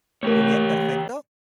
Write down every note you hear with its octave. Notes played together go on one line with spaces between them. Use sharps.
A3 G4 A#4 C#5